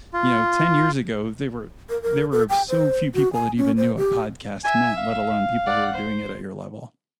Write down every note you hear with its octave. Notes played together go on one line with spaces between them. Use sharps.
F4
A#4
A#4
A4
G5
C5
F#4
G#5
C#4
C5
G4
E5 G#5
F5
D5 F#5
C5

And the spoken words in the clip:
you know, ten years ago, there were there were so few people that even knew what podcast meant, let alone people who were doing it at your level.